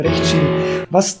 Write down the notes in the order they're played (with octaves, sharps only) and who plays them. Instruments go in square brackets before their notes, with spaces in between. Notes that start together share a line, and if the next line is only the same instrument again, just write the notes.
[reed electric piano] F2 E3 [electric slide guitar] F#4 G#4 C#5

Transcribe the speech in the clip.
rechts schieben. Was